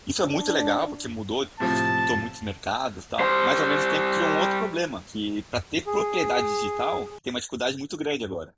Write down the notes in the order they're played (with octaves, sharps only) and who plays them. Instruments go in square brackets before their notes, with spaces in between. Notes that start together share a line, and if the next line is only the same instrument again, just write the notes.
[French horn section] D4
[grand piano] A2 C3 F3 [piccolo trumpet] A5
[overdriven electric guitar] G3 C5
[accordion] G#4